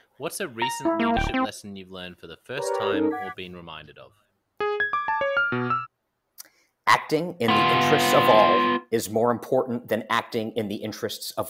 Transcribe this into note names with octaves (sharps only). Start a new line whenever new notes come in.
A#5
E4
A#3
D1 G5
C4
G4 A#4 B4 C#5 D5 A#5
C#4 D#4 A4 A#4
F#5 D6 G#6 B6
G#4
G#6
D6
A5
C#5
F6
B2
E6
B3 F4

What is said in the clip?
What's a recent leadership lesson you've learned for the first time or been reminded of? Acting in the interests of all is more important than acting in the interests of